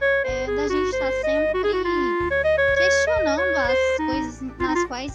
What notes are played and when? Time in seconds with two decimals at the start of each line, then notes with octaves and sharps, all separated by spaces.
0.01 C#5
0.24 C5
0.47 G#4
0.70 F#4
0.93 C5
1.24 D#5
1.54 F#4
1.64 G#4
1.73 F#4
1.85 F4
2.31 C#5
2.44 D#5
2.58 C#5
2.76 C#5
3.07 D#5
3.38 C#5
3.68 C5
3.99 D#4
4.60 F4
4.68 D#4
4.75 F4